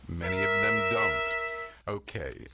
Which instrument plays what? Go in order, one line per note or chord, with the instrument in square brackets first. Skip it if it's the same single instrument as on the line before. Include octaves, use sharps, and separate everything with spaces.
[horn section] A#4 E5